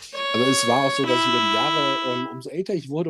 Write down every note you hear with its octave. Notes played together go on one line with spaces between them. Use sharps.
C#5
E4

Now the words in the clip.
Also es war auch so, dass ich über die Jahre, ähm, umso älter ich wurde,